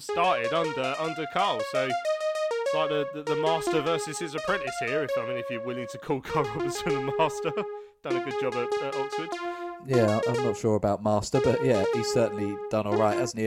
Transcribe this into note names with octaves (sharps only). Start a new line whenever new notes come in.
G#4
C#5
C#5
C#5
A#4
F5
D#5
F5
F5
D#5
C#5
D#5
F5
D#5
D#5
D#5
A#4
C#5
A#4
G#4
F4
G#4
D#5
C#5
F5
D#5
C#5
A#4
G#4
F4
G#4
G#4
F4
G#4
G#4
G#4
G#4
G#4
F4
F4
C#5
A#4
A#4
G#4
G#4
A#4
G#4
A#4
G#4
F4
G#4
F4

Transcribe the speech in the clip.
started under under Karl. So it's like the, the, the master versus his apprentice here. If I mean, if you're willing to call Karl Robinson a master, done a good job at, at Oxford. Yeah, I'm not sure about master, but yeah, he's certainly done all right, hasn't he?